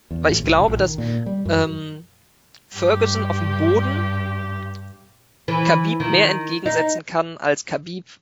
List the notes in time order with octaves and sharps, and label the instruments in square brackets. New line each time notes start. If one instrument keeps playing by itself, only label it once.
[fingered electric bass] E2
A1
C2
F#1
A#1
D#3
A#2
G3
F#2
[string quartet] G2 G4
[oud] E3
D#3
D#4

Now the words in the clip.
Weil ich glaube, dass ähm, Ferguson auf dem Boden Khabib mehr entgegensetzen kann als Khabib